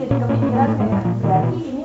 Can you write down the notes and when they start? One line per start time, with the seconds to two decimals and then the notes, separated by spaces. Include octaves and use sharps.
0.11 A#2 C#4
0.29 A2 C#4
0.42 C#4
0.49 A2
0.55 A#3
0.67 A2 A3
0.80 G#3
0.86 A2
0.92 G3
1.04 A#2 F3
1.23 A#2 D#3
1.34 D#3
1.42 B2 E3